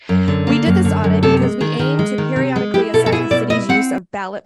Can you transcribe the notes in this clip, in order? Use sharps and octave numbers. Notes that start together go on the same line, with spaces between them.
F#2
D3
A#3
F#2
D3
F#2
C3 A4
G#3
D#3 G#4
D#3
G#3
D#3
C3
G#3
E4 G4
B2 A4
A4
E4 G#4
B2 D5
E4 D#5
C4 F#5